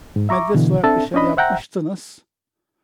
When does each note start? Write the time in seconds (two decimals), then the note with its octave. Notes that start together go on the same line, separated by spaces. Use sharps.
0.16 G#2
0.29 E5 A#5 C#6 D6
0.54 B2 D3 E3
0.83 C4 D4 A4 E5 A5
1.14 C#4 D4 D#5 B5
1.37 C5 E5 F#5 G5 A#5